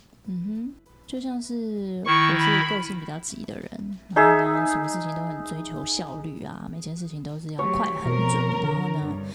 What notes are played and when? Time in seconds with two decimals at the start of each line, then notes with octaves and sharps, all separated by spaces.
2.06 D#3 E4 C#6
2.41 B5
4.16 D#4 G#4 E5
7.59 F#3 A3 G4 C#5
8.06 F2 B2 A#4
8.63 D3
8.99 G2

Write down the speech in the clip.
嗯哼。就像是我是一个个性比较急的人，然后呢，什么事情都很追求效率啊，每件事情都是要快很准，然后呢，